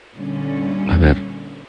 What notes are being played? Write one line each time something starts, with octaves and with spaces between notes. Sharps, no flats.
A#2 D3 G3 C#4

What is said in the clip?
A ver,